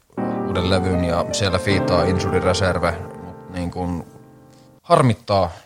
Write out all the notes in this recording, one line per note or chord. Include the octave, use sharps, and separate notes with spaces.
A#2 G3 C4 D#4 F#4
G4
A4
F#5
D#5
D#5
D5
C5
C3 D#3 A3 D4 C5
C5
A#4
G4
A4
G4
A#4
A4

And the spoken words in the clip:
uuden levyn ja siellä fiitaa Injury Reserve, mutta niin kuin harmittaa